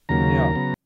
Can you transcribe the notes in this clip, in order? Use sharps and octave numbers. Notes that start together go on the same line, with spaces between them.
D#2 C#3 F#3 A#3 A#5
C#3 F#3 B3